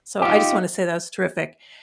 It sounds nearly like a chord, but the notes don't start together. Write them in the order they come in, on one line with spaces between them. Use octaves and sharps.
G4 F4 D#4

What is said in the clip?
So I just want to say that was terrific